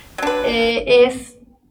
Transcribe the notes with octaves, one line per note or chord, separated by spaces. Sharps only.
F#3 D4 B4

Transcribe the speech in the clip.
eh, es,